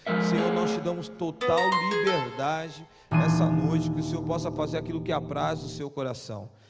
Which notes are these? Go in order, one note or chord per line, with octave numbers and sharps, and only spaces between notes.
F3 G#3 A#4 E5
A3 G#4 C#5 F5
B3
A#5
C6
G#4
A4
D#1 E3 D4 G#5 C6 D#7